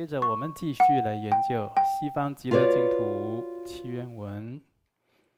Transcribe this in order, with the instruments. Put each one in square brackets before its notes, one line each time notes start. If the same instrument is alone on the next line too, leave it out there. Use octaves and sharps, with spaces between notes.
[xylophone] C#6
F#5
G5
G5
[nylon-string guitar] F4 F#4 B4 C#5 D5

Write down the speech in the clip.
接着我们继续来研究《西方极乐净土七愿文》。